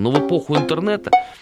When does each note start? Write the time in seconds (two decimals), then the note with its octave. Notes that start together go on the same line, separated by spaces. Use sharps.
0.15 C#4 G4
0.55 C4 F4 G#5
1.13 F#5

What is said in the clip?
Но в эпоху интернета